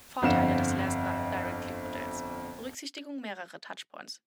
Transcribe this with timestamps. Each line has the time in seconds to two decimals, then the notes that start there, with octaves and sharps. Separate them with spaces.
0.22 G1 F2 C4 F5 F#5 E7